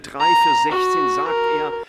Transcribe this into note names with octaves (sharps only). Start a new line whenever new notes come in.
A#5
F#4
A#4